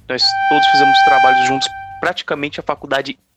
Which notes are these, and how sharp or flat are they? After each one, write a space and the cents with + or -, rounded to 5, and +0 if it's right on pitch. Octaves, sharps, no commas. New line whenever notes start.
G5 -5